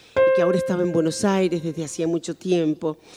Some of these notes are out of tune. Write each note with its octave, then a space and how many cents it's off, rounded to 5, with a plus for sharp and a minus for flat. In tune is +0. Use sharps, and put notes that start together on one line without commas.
C5 +10